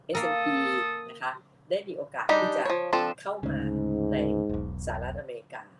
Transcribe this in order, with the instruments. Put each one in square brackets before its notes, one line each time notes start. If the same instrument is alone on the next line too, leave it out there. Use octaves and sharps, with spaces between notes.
[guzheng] A#3 A#4 [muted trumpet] A4 [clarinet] D#6
[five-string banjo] G3 D4 D#4 G4 G#4
F3 C#5
F3 C4 D4 A4
[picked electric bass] D2 C#3 [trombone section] G#2
[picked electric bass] E1 B1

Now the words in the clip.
SME นะคะได้มีโอกาสที่จะเข้ามาในสหรัฐอเมริกา